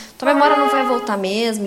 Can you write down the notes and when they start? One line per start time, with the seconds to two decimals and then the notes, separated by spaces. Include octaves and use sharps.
0.23 D#4
0.33 C#4
0.43 G#4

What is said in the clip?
tua memória não vai voltar mesmo.